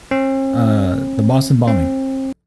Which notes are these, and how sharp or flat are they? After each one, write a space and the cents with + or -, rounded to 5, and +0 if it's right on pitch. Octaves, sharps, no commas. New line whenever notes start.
C4 +45
C4 +30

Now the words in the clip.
Uh, the Boston bombing.